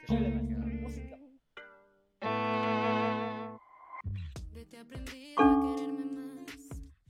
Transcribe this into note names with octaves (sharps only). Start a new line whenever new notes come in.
C#2 A3 A#3
A2 A3 B3
C#4 D4 A4 F5 C#6 D6